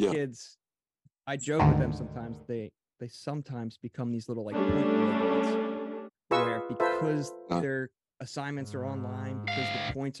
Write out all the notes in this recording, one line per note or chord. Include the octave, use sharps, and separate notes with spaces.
D2 G#2 D3 D#3
G3 A3 C#4 D4
F4 G#4 B4 D#5 C#6 E6
F4 A4 B4 C5 E5
G#2
D2 F5